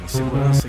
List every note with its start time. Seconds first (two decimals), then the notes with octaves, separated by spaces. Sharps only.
0.14 C3
0.34 C#3